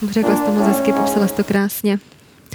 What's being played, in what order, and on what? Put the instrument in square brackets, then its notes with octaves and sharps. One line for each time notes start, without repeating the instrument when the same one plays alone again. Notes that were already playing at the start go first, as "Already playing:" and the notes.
[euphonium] A#2 [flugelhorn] D4
[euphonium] A2 [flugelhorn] C#4
[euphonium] G#2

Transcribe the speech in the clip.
Řekla jsi to moc hezky, popsala jsi to krásně.